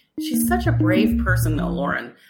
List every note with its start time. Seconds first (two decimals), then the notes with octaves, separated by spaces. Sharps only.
0.18 D#4
0.34 A#3
0.49 C2
0.65 A#2
0.80 D#4
0.96 A#3
1.12 C2
1.28 A#2
1.43 G1
1.58 F3